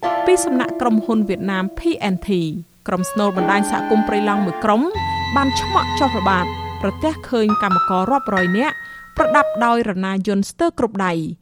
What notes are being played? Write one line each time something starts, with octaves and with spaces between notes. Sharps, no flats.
E4 F4 D5 E5 A5
C#5
G3 G#3 D4 E4 G#4 G5 D#6
A3 A#3 F4
F2 C3 D#3 B3 G#4 A5 C6 B6
D#6
E6
A#6
D#5